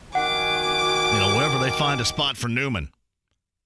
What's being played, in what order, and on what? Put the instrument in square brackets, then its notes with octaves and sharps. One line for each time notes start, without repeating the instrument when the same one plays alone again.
[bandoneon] D#3 [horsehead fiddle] F#4 G#5 [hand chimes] F#5 [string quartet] D6